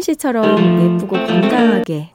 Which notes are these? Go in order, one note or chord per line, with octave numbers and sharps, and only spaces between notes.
D#3 G3
F3 A3
A3 C4
F3 A3
A3 C4
D#4
A#3 D4